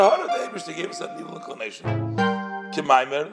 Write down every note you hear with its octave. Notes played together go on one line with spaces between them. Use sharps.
C#6
F5 D6
F2 A2 C#3 E4
G3 A#4 G5 C6 G6